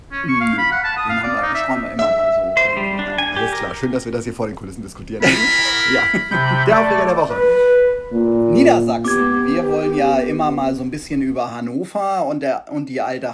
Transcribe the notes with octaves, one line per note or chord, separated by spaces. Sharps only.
C#4
C#6
F5
B5
F#5
A5
D#6
F5
D5
D#4
E5
E5
C5
G3
D4
G#5
G4
A#4
E4 A#4 B5
C3 B5 G6
A3 D5
B4
A#2
B3 G4 D6 G#6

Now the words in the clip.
Nö. Den haben wir, streuen wir immer mal so irgendwie ein. Alles klar, schön, dass wir das hier vor den Kulissen diskutieren. ja, der Aufreger der Woche. Niedersachsen. Wir wollen ja immer mal so ein bisschen über Hannover und, der, und die alte